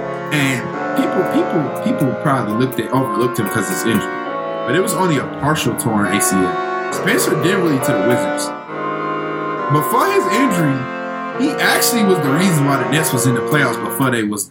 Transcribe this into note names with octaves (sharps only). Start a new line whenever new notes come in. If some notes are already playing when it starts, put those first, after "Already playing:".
Already playing: C#3 F3 A3
G2 D3 F3 A3 C#4
A#2 F3 G#3
F3 A3 C#4 F4
F3 A#3 D4 F#4
G#2 E3 A3 C#4
G2 D#3 G#3
F3 A3 C#4 F#4
F#2 C#3 E3 G3 A#3
D3 F3 G#3 B3 D4
G2 D#3 G#3 C4 F4
B2 G3 B3 D4 F4
F3 A3 C4
D3 F3 A#3
C3 D#3 F#3
A#2 F#3 A#3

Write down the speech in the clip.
and people, people, people probably looked at overlooked him because his injury, but it was only a partial torn ACL. Spencer Dinwiddie to the Wizards. Before his injury, he actually was the reason why the Nets was in the playoffs before they was